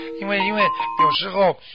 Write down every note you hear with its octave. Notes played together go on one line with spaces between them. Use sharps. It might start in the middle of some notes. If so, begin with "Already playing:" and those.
Already playing: E4 A#4
A#5
C6
A#5
D4 C6